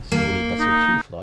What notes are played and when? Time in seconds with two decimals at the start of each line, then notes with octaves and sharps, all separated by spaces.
0.12 A#3
0.60 D#4